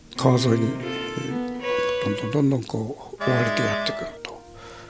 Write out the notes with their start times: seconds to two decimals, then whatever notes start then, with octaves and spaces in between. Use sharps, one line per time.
0.16 C3
0.83 F4 A4
1.28 B3
1.60 B4 C#5
3.21 G#3 D5 E5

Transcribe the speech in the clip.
川沿いにどんどんどんどんこう追われてやってくると、